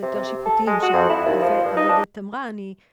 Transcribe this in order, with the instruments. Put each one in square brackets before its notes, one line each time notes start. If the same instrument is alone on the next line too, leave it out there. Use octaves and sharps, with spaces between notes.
[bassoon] C3
C3
A4
G#3
F#4
F2
E4
D#2
F3
G2
D#4
D4